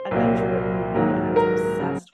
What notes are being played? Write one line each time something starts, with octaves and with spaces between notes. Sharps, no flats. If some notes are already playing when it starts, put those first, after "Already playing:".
Already playing: C5
C2 A#2 F#3 A#3
G#2 D#3 F#3 A#3
A#4 A#5
C#3 F#3